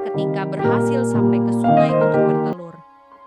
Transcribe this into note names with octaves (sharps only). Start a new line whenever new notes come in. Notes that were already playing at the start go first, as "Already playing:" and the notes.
Already playing: G4
C3 D#3 G3
G4
A#2 G3 A#3 A#4
A#2 G3 A#3
D#3 A#3 F5
D#5
C5
A#4
D#3 A#3 G4